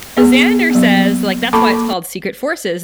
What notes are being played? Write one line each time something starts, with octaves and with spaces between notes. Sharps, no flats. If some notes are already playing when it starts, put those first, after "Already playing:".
B3 G#4
F#3 A#3 B3
A#3 A4 A5 B5 C#6 D6